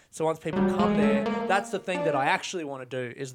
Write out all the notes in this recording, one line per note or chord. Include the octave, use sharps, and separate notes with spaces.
F#3
G3
G#3
G#3
A3
A#3
D4